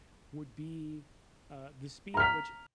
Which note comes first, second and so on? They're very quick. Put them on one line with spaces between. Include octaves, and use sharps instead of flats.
A#5 F6 B6